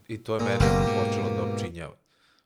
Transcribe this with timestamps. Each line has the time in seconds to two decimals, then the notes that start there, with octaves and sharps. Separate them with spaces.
0.39 A#2
0.60 F#1 B2 A#3 G4
0.87 G#2